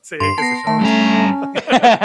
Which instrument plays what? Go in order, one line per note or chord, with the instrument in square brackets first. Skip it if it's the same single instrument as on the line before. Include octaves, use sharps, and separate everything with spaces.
[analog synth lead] G2 [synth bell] C6 C7
[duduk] B3 [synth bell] A5 A#6 [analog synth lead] C7
[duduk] D#3 [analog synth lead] A3 [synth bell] A5
[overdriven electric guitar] G2 A#5 [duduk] C#4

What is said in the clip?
Sí, qué sé yo, me chupa un huevo.